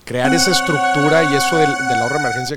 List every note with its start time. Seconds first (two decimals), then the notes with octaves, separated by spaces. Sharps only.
0.25 C4 C#5 F#5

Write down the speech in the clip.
crear esa estructura y eso del, del ahorro de emergencia